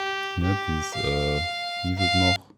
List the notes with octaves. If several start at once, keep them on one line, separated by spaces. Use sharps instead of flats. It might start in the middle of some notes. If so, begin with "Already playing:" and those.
Already playing: G4
G4
F5
F5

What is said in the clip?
ne, dieses, äh, wie hieß es noch?